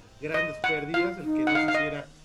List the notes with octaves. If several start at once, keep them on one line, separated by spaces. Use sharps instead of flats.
D#5
F#5
F4 F5
D#4
F#5
F5
F5
D#5